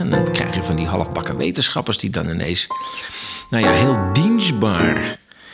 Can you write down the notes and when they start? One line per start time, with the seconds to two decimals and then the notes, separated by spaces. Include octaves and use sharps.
0.12 D#2 A#2 F3 B4 C5 A6
2.70 C6
3.63 B2 D#3 C#4 F#4 A4
4.79 A#2 G#3 D#4 D#5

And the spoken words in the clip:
En dan krijg je van die halfbakken wetenschappers die dan ineens, nou ja, heel dienstbaar